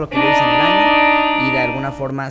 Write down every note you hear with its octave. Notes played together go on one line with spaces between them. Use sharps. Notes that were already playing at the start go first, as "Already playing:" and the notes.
D4 D#4